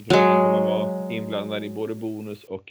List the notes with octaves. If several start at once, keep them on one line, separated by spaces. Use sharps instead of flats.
F#3 G#3